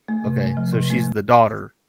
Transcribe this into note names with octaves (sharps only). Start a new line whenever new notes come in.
A3
C3
A3
F3
C3
A3